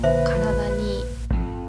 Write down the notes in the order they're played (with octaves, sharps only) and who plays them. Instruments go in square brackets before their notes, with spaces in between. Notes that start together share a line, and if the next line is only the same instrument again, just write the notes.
[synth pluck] D3 [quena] B4 [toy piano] C5 E5